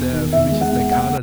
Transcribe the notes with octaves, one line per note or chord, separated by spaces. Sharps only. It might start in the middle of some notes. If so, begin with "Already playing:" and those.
Already playing: E2
D#3
E2 E5
G#3
F#5
E2
A#3 F#5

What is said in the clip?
der für mich ist der Kader